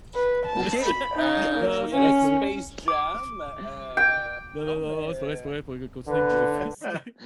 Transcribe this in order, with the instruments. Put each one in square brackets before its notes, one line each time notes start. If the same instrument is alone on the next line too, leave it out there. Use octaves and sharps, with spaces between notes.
[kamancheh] B4
A5
B5
D#4
A#3
C#4
[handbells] D6
[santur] G5
[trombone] D3 [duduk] B4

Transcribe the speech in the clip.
Ok, euh, je vais y aller avec Space Jam. euh, Non, non, non, non, mais- c'est pas vrai, c'est pas vrai. Pour continuer avec The Office.